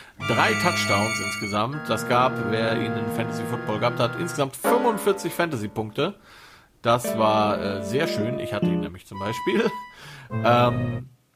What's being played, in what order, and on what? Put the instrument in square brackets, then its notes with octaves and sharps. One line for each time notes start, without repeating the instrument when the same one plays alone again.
[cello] G#2 E5 [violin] D6 F6 [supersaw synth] C#7
[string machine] B2 E3 F4 [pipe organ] D#3 F6 G#6 [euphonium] A#3
[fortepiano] G#3 C#4 D4 A4 B4 F5
[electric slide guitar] G3 A3 [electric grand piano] D5 E5
[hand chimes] F4 D#5
[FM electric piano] F3 [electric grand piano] G#3 D4 G#4
[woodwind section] B5
[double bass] A2 [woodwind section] C5
[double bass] G#1 [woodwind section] D#2 C#5 D#5